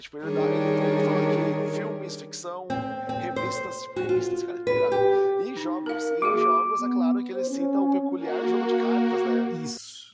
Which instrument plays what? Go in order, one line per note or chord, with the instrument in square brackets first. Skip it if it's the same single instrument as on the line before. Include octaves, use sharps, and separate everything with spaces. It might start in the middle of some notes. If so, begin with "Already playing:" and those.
[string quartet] D#3 G3 D4 G#4 A#4 C#5
[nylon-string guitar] C4
C4
C5
F#4
F4
B4
G4
[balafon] D#4
A#4 F5
[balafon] A#3 F#4 G#4 [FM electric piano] D6
[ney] B3
C5
C#4
[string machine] A#3 F#4